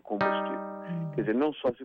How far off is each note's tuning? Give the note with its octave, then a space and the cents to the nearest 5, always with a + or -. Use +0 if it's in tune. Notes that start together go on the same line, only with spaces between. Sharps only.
G3 +0 D#4 +0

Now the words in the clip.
combustível. Uhum. Quer dizer, não só se